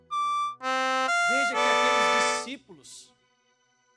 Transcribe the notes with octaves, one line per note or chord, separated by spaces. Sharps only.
D6
C4
F5
B3 A4 D5